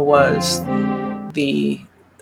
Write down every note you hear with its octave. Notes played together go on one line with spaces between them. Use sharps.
F2 D3 F3 C4 F4
D3 G#3 C4 G4